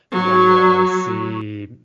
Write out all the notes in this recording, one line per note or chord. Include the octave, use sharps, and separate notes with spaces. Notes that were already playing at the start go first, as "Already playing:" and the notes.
F#3